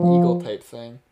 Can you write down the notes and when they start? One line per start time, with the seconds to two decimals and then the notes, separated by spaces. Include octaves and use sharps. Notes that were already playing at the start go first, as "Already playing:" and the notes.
Already playing: F3